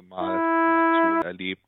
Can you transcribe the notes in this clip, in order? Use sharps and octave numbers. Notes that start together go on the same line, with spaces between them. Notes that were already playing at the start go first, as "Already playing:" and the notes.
E4